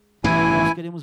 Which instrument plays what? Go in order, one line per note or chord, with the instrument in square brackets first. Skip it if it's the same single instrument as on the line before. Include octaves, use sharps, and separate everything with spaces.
[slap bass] A1 G2 B2 [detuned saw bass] E3 [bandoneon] E4 G#5